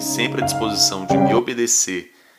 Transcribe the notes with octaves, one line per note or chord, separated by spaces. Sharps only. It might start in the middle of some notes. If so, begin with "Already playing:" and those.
Already playing: C#3 G#3 D#4
F5
C#3 G3 C#4 G5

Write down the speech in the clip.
sempre à disposição de me obedecer